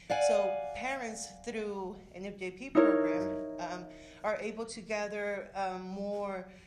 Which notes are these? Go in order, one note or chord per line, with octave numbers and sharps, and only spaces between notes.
D5 F5 F#5 G#5
D#4 E4 A#4 C#5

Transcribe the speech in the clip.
so parents through NFJP program right. um, are able to gather um, more